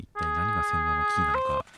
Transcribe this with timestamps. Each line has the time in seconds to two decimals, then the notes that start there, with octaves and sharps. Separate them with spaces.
0.16 G#4
1.35 C5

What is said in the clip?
一体何が洗脳のキーなのか。